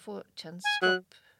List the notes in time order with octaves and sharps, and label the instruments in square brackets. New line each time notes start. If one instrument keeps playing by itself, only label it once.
[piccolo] G#5
[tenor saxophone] F#3 [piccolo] F#6